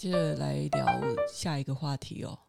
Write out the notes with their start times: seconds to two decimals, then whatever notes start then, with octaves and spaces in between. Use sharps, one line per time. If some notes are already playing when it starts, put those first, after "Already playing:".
0.13 D5
0.73 E5
0.87 G5
1.02 A#4
1.17 D5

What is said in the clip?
接着来聊下一个话题哦。